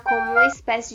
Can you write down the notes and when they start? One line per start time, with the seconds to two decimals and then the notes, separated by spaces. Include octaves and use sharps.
0.07 G5
0.36 F5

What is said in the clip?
como uma espécie